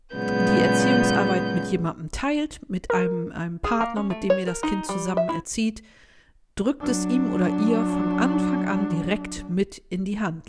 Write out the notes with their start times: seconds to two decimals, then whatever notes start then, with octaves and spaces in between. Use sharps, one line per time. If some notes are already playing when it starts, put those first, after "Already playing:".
0.15 A#2 C#3 F#3 G#3 B3 G6
2.90 A#4
3.64 G#4
3.81 A#3
3.97 C#4
4.10 A3
4.30 C#5
4.47 A#4
4.63 D#4
4.89 G3
5.17 E5
5.29 E4
6.81 F#3 D4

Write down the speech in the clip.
die Erziehungsarbeit mit jemandem teilt, mit einem, einem Partner, mit dem ihr das Kind zusammen erzieht, drückt es ihm oder ihr von Anfang an direkt mit in die Hand.